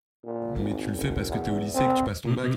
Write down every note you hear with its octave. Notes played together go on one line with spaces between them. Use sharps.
A#2
G#1
F#1
E2
C4